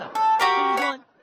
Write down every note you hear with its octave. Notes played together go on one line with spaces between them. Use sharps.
A4
F#4 G4 A#4
C#5 F#5 B5